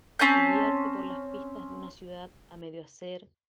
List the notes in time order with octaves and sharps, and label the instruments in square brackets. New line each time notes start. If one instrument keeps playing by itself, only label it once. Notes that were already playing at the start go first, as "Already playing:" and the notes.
[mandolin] C4 C#4 A5 G6